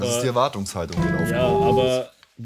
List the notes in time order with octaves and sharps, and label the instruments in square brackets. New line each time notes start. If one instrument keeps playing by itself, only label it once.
[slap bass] G1 E3 [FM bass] F3 [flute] E4
[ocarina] G4 [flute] G#5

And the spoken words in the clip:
Das ist die Erwartungshaltung wird aufgebaut. Ja, aber